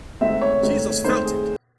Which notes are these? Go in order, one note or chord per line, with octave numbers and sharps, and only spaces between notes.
G#2 D#3 A3 C4 E5
C#5
G#2 D#3 A3 C4
G#2 D#3 A3 C4 C5
G#4